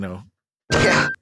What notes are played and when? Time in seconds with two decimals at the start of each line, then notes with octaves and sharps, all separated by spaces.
0.70 A#1 D#2 D#5 G6